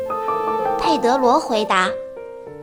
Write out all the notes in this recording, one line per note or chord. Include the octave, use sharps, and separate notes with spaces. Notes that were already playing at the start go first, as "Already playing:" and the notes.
A4 D#6
D6
D6
G5
A5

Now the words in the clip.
佩德罗回答